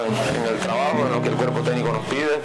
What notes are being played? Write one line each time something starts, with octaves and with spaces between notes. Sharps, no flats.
B2 G#3
D#3
F3
F#3
D3 F#3
B2
D#3
F3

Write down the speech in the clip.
en, en el trabajo, en lo que el cuerpo técnico nos pide